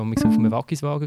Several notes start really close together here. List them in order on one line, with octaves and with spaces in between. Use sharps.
C#4 D4 A3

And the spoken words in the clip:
auf einem Wackiswagen